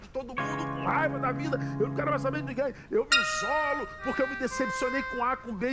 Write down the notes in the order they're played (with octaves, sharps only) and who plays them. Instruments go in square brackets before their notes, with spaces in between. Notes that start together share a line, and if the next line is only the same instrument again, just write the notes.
[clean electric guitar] C#3 E3 G#3 F4 G4 C#5
[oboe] D#5 [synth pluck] F6 A#6 D#7
[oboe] G4
C5